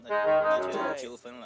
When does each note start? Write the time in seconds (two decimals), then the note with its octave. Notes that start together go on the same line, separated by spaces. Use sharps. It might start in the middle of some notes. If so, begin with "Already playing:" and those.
0.09 G#3 D#4
0.25 D#3
0.40 G#3 D#4
0.56 F#2
0.73 D#3 G#3 C#4 E4